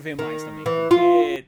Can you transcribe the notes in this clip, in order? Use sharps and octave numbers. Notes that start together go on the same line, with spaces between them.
D#3
E3
F4